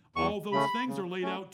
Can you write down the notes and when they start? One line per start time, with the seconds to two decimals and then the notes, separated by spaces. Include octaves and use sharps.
0.16 E2 C#6
0.52 C#3 A3 C#4 B5
0.88 C#3
1.23 A3 C#4